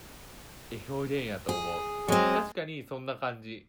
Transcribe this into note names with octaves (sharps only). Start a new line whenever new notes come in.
G#4
F#3 G#3 C4